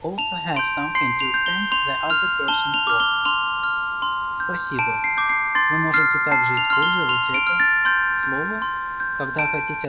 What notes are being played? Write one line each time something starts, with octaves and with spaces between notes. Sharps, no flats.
A5 F7
C6 G6 D7
C6 C7
F7
G6
G7
C6 F7
F6 F7
A5 G7
F7
D6 F6
G7
C6 F7
F6
C6
G6
A5 D7
C7
D6 G6
C7
C6 A6
F6 C7
A5 C7
F7
C6 F6
G7
C6 F7
D7
F6
A6
C6 G6
G6
C6
G6
A5 D7